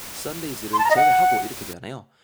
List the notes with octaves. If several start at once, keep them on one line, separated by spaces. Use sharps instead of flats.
C6
A5
A#5
D#5
F#5